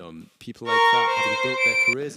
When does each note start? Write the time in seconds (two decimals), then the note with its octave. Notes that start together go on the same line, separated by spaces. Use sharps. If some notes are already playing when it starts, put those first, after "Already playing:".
0.67 A#4 C#6
1.08 C5
1.60 D7